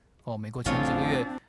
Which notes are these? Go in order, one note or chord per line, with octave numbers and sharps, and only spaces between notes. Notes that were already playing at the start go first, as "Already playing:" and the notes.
A1 F2 C4 D4 F4 C#5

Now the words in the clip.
哦，美国前几个月。